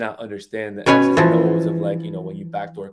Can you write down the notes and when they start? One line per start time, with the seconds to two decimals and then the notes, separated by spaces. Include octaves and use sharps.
0.86 B2 C#4 B4 C#5 G#5
1.17 E3 F3